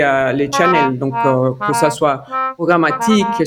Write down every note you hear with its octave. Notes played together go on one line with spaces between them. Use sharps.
C#4
C4
A#3
A#3
G#3
A#3
C4
C4
A#3
C4
A#3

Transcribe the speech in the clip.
euh, les channels. Donc que ça soit programmatique,